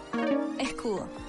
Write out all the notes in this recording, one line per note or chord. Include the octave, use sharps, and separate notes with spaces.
A#3 C#4 D#4 C#5 D5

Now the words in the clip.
Escudo,